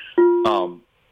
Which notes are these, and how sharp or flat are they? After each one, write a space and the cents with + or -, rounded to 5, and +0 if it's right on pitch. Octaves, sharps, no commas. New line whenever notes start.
F4 +5